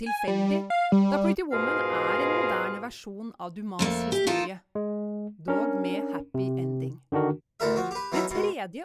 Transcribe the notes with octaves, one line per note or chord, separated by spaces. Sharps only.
G#5
G3
F5
G3
G#2 B2 F4 G#4 A#4 F5
F2 A3 A#3
G4
D#4 F4 A4 A#4
G#3
C#4 D4 A#4
C3
D3 D#3 D4 F#4 A#4
A1 D2 E3 A4 A#4 E5
F3 F#4
G4 B4
E3 F#3 B3 C#4 D#4 E4
B2 G#3